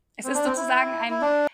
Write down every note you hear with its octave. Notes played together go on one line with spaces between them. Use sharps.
C4
D4
C4
E4
E4
D4